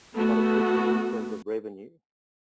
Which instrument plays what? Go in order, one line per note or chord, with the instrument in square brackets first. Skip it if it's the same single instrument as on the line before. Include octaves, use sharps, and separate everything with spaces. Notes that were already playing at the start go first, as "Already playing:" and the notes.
[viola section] A3 B3 F#4